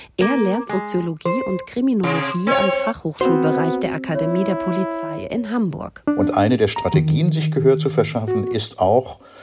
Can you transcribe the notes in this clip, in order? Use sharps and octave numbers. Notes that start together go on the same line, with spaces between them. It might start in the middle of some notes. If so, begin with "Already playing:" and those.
A#3
G#3
C5
C3
C4 C#5
B3 C4 F#4 C5
E4 C#5
D4
A#5
D#3
F#4